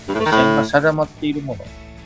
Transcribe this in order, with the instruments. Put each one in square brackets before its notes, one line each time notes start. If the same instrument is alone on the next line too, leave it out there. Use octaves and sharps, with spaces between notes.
[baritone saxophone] G2
A2
A3
D#3
A2